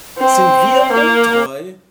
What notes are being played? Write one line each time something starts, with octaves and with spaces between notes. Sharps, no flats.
C4
A#3